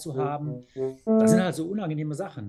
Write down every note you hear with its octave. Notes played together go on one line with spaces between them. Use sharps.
C3
B2
C3
A3